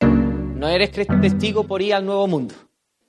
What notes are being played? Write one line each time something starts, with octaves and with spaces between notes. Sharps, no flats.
C#2 C#3 F#3 A#3 D4
F#2 D#3 G3 B3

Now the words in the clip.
No eres testigo por ir al nuevo mundo.